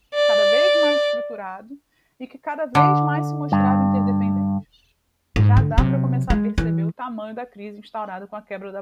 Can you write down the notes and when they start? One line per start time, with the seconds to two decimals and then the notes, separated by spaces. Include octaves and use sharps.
0.14 D5
2.75 D3
3.52 G2
5.36 G#2
5.57 D3
5.78 C3 F#3
6.30 G#3
6.58 E3